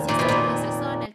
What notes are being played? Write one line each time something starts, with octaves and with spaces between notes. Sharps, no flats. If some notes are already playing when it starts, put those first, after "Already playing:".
Already playing: F1 D#2 D#3
A#2
B2
A#2